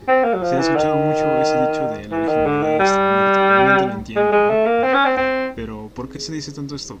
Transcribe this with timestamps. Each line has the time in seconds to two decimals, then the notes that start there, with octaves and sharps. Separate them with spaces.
0.08 C4
0.24 A#3
0.33 F#3
0.42 F3
0.58 E3
0.76 D#3
2.11 E3
2.28 D#3
2.46 D3
2.63 D#3
2.79 G3
4.16 G#3
4.32 G#3
4.49 A3
4.66 A#3
4.83 C4
4.94 C#4
5.05 C4
5.17 C4